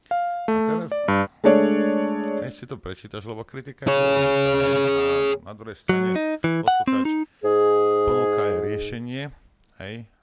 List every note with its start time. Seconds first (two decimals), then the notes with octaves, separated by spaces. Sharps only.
0.11 F5
0.48 A3
0.92 D5
1.08 G2
1.44 G#3 A3 D4 C#5 D5
3.88 G#4 C#5
5.89 F#3
6.16 D#4
6.44 E3
6.68 F#5
6.88 C4
7.05 D#4
7.43 G#2 G#4